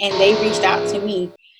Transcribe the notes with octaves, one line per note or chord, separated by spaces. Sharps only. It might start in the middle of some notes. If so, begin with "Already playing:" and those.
F4 G#4 D5 E5 A#5